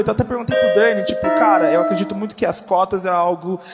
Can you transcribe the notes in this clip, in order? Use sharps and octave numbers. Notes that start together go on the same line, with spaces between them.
C5 D#5 G6
D#4 E4 D#5 E5